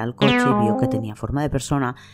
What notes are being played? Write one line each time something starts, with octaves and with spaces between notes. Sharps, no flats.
G#3
B3
G#3
C4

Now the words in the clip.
al coche y vio que tenía forma de persona,